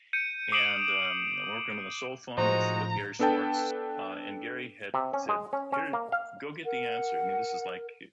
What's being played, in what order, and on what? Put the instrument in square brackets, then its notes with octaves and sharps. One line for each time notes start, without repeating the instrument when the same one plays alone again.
[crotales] G6 C#7 D#7
D6 D#6 C7 D7 E7 F#7
[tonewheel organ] A2 F3 [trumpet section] G#3 D#4 F#4 [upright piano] C5 [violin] A#5
[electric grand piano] B3 D4 A4 B4 G5 A5
[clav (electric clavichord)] C3
C#4
G#3
C#4
C#4
A#3
F5
[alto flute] A#4 [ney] F#5